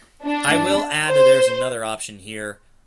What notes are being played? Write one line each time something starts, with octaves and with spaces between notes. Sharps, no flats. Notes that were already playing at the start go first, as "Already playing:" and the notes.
D4
C5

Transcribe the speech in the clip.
I will add that there's another option here.